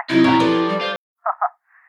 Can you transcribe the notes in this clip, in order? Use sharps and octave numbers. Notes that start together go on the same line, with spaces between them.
C3 F#3 C4 D#4 E4
E1 E4 G4 A#4 C#5
F3 G4 A4 B4 D5
G3
F4 C5